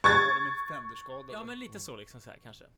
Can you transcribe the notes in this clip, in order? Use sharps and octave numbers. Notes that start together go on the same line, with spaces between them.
C#6 G#6 A6